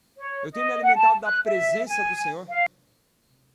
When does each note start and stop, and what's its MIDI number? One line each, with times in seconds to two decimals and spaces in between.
0.18 0.42 73
0.52 0.78 75
0.81 0.91 78
0.94 1.12 81
1.23 1.37 90
1.45 1.80 76
1.86 2.27 80
2.48 2.63 77